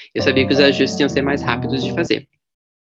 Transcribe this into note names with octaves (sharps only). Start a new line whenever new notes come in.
G2 C5 D5
G2
F#3 C#5 D#5
A3
F#3
E2
C2
B2
A#3
G3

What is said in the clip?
Eu sabia que os ajustes iam ser mais rápidos de fazer.